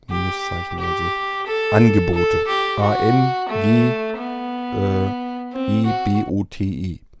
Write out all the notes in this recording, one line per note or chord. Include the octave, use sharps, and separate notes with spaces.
G4
G4
A4
A4
G4
F#4
A3
B3
C4
F#4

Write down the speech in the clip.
Minuszeichen, also Angebote. A-N-G-E-B-O-T-E. -E,